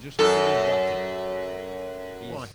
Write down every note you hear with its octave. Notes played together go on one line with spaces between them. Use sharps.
F#2 A4